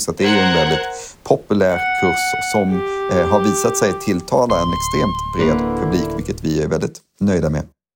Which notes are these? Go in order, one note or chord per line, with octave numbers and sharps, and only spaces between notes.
A#4 C5 F#5 F#6 G#6
F#5
G4
D1 C6
D3 A#3 E4 B4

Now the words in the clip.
Så det är ju en väldigt populär kurs som har visat sig tilltala en extremt bred publik, vilket vi är väldigt nöjda med.